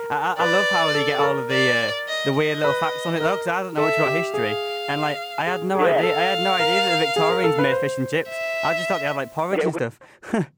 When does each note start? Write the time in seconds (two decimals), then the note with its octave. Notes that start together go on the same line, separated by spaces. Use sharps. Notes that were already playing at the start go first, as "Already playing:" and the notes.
Already playing: A#4
0.39 B4 D5
0.94 A4
1.19 A4
1.23 A#4
1.51 D5
2.08 D#5
2.37 D#5
2.64 B4
3.20 A#4
3.77 A4 E5
4.05 G4
4.34 G#4 F5
5.47 G#4
5.75 G#4
6.03 A4 F5
6.59 A#4
7.16 G#4
7.29 A#4
7.44 A4
7.58 B4
7.72 C5
8.28 E5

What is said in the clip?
I, I love how they get all of the uh, the weird little facts on it though, because I don't know much about history, and like I had no Yeah. idea I had no idea that the Victorians made fish and chips. I just thought they had like porridge Yeah, and stuff.